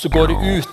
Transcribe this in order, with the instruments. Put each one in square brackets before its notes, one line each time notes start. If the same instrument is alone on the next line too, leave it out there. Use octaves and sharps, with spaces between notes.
[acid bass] G1